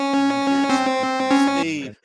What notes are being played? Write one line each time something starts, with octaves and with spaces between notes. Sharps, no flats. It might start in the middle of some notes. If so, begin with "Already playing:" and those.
Already playing: C#4
C4
C#4